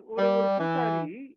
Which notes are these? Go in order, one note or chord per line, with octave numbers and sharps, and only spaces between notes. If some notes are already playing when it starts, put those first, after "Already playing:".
G3
E3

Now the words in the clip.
ஒரு ஒரு பூசாரி